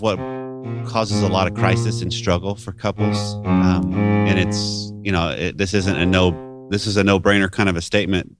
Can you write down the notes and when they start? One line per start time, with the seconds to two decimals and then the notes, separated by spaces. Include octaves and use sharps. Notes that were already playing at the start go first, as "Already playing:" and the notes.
0.17 C3
0.64 A#2
1.11 G#2
1.57 A#2
2.98 G#2
3.45 F#2
3.92 G#2
5.79 C3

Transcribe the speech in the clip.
what causes a lot of crisis and struggle for couples. Um, and it's you know it, this isn't a no this is a no brainer kind of a statement.